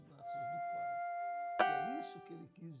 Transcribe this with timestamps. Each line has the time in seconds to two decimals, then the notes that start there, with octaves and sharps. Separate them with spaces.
0.20 F5
1.59 G4 F#5